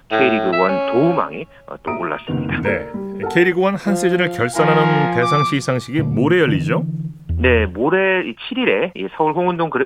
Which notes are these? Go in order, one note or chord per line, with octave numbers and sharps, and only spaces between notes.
A2
E5
C#4
E5 A#5 D#6 D7
F#1 C2 D#3 B3 F7
A4 A#4 D5 A#5
G3
A4 A#4 F#5 G#5 A5
F3 F5
F3 F4 A#4 G#5
D6
A#2 D3 A3 A#3
D3 E3
E2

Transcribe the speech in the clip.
K리그1 도움왕에 어, 또 올랐습니다. 네. K리그1 한 시즌을 결산하는 대상 시상식이 모레 열리죠? 네, 모레 7일에 이 서울 홍은동